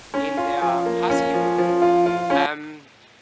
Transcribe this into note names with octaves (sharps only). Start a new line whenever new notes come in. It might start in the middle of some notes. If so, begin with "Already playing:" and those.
C#4
F4
F3
A#3
C#4
F3
F3
F4
F4
C#4